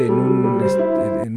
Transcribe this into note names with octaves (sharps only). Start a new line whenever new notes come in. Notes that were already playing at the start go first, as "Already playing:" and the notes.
Already playing: A4
G3
G3
G3
C5
E4
E4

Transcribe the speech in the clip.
en un, en